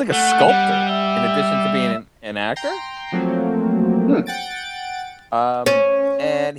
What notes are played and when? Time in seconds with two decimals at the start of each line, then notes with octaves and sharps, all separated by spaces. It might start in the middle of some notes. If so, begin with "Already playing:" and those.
0.12 A3 F#5
0.48 G3
0.90 E5
2.56 G5 A#5 C6
3.12 F3 F#3 A3 A#3 C4
4.26 F#5 G5 A6 D7
5.66 C#4 C#5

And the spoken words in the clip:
like a sculptor in addition to being an, an actor. Hmm. Um, and